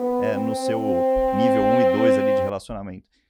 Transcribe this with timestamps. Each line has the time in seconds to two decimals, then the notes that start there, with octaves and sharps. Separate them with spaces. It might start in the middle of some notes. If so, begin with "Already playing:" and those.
Already playing: B3
0.32 C4
0.75 C4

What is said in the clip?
é, no seu nível 1 e 2 ali de relacionamento.